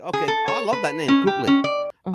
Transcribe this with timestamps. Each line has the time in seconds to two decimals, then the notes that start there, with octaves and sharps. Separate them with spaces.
0.13 G#4
0.28 A4
0.48 C#5
0.73 B4
1.08 C#4
1.27 G4
1.47 C#4
1.64 D5